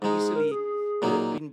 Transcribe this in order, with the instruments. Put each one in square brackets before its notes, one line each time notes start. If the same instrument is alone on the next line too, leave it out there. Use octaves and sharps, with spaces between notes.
[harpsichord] G#2 G#3 D#4 [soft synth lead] G#4
[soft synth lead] G#4
A#4
G#4
[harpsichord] A#2 F#3 A#3 D#4